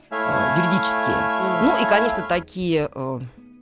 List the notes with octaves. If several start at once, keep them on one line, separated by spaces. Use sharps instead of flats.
A3 E4 C#5 E5 F5 G#5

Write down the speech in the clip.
э, юридические. М. Ну и, конечно, такие, э,